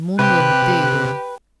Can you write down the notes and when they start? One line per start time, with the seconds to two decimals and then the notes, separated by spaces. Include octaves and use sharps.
0.19 C3 G4 B4 F#6